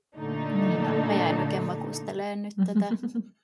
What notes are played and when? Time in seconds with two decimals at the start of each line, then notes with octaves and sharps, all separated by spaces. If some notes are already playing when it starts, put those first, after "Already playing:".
0.17 A#2 D3 A3 D4 D#4